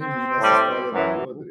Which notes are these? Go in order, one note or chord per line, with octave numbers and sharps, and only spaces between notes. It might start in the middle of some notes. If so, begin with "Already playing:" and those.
Already playing: C4
A2 G3
F#2 E3